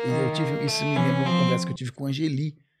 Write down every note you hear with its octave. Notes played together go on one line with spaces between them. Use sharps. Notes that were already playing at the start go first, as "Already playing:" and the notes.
Already playing: A#3
D#3
A#3
A3
E3 C#4
F3 C4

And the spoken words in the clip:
E eu tive. Isso me lembra uma conversa que eu tive com a Angeli.